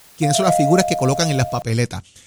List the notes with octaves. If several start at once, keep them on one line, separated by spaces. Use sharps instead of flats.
F5
E5
D#5 F5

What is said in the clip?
quiénes son las figuras que colocan en las papeletas.